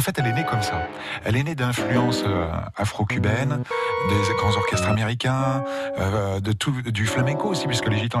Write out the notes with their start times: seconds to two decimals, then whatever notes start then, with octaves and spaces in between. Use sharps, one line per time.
0.20 D2 G#2 D3 F#5
1.77 F2 G#2 D4 E4
1.93 F3 G3 B3 D4 D#4
3.10 B2
3.71 A#4 B4 C#6
4.73 F#2 D#5 E6
5.39 C#4 C#5 G5
7.05 C3 F#3 C#4 D4 E4 F#4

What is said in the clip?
fait, elle est née comme ça. Elle est née d'influences euh, afro-cubaines, des grands orchestres américains, euh, de tout, du flamenco aussi, puisque les gitans